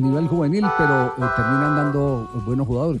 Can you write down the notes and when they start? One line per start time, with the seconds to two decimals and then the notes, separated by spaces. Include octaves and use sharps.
0.01 F#3
0.62 G4 A4 B4 F#5
1.21 G4 B4 C5 E5
1.88 F#4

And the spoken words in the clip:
nivel juvenil, pero eh, terminan dando buenos jugadores.